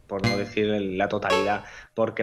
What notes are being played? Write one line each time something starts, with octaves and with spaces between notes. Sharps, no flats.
A#2 C7
A4 C#5